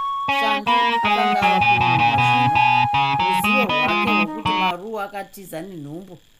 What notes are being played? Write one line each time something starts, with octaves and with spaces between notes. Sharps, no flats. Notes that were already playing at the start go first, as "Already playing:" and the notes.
Already playing: C#6
C#4
A#3 B5
A#5
G#3 G#5
F#5
F#3 G#5
A#2
B2
A#2
B2
B2
C#3
F#3
G#3
B3 D#5
G#3 F4
G#3 D#4
D#4
F#3 D#4